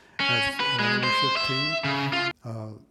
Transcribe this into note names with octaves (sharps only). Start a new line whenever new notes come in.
C#4
B4
G#3
C5
E5
C#3
F4